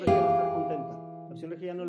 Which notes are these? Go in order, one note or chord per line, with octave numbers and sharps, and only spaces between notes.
E3 F4 G4 G#4 F5